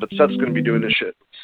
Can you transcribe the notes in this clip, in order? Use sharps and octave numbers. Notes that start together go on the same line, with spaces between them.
G3
B3
D#3
A3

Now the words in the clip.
But Seth's going to be doing this shit.